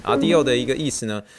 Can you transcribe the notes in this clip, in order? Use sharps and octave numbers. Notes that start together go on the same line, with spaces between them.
G#4
C#4
G#3
D4